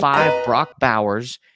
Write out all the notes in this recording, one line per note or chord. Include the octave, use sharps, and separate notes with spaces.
B4 D#5 A#5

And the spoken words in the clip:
5, Brock Bowers